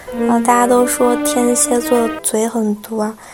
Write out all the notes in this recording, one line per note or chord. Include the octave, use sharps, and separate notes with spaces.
A#3
G3
D4
D#4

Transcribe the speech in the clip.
呃，大家都说天蝎座的嘴很毒啊。